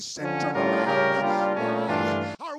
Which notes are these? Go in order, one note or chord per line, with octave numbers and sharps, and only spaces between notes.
D3 F3 C#4
A2 G3 C#4 F4 A#4
C#3 G3 C#4 G4 A#4
G3 A#3 D4 F4
A#2 A3 C#4
G2 E3 A3 D4 F4